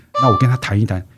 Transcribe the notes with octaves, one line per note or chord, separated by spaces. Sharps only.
D5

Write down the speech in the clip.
那我跟他谈一谈。